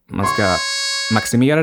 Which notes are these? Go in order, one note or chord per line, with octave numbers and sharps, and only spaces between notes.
C#5 C6 C#6